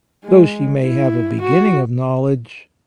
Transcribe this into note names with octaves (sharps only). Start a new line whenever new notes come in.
G#3
E4
F#4